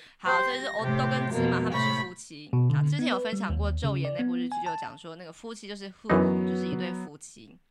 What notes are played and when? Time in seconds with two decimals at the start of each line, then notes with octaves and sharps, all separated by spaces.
0.23 G4 C5
0.54 A#6
0.83 A2 C3 G4
1.33 F2 B2 A#3
1.71 A2 C3 B5 C#6
2.53 B2
2.70 D3
2.99 B3
3.12 B4
3.33 G3
3.50 D#2
3.84 C#3
4.05 D5
4.19 B3
4.52 G#5
4.66 A5
6.10 F#2 E3 F#3 B3 D#4 F#4